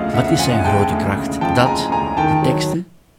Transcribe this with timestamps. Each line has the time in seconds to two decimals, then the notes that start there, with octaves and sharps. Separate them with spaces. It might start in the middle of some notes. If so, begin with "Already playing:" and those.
Already playing: D2 C#3 F3 G#3 D#5 F5
0.13 C#3 E5 F#5
0.38 F3 F#5 G#5
0.60 G#5
0.64 G#3 G5 A5
0.90 D2
1.15 C#3
1.41 F3 G5 A5
1.66 G#3 G#5 A#5
1.91 D2 G#5 A#5
2.17 D#3 G5 A5
2.42 F#3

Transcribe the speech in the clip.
Wat is zijn grote kracht? Dat, die teksten?